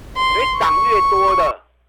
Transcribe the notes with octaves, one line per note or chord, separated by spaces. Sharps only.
C6
C#6